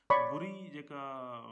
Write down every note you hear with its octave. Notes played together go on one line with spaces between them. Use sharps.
C#5 D5 B5 C#6